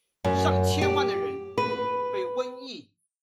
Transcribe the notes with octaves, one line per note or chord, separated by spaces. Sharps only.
F#2
G4
B4